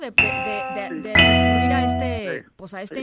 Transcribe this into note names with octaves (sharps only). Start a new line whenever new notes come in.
C4 E7
F2 B3 E4 E5 B6 D#7 F#7